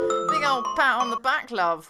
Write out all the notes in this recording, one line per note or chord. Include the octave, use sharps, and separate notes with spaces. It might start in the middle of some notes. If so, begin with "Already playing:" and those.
Already playing: F4 A4 C5
E6
D#6
C#6
C6
C#6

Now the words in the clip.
big old pat on the back, love.